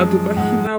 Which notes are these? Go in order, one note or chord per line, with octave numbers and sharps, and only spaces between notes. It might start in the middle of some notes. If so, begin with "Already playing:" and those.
Already playing: F#2 F3 G#3
G#2 F3 G#3 F#5